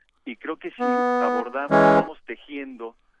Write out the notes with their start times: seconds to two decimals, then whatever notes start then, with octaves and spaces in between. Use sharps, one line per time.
0.80 B3
1.71 E3 G#3 C#4